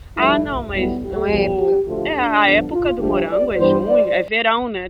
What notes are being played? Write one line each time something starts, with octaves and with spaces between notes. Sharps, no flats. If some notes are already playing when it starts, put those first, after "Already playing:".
G2 F3 A3 E4
B1 A2 G3 B3
G4
B1 A2 F3
G4
D2 D3 F3 A3 F4
D4
G2 D3 F3 B3
F4
G2 D3 F3 A3 G4
D5
G2 E3 G3 B3 C5
D5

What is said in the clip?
Ah, não, mas. Não o... é época. É, a época do morango é junho, é verão, né?